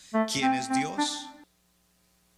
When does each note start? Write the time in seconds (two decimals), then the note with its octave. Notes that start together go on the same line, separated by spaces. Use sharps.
0.13 A3
0.42 C4
0.69 C4
0.98 D4